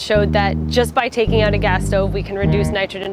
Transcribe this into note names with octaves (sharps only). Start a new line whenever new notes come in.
D#2
G#1 G2
G1 D#2 D3 D#3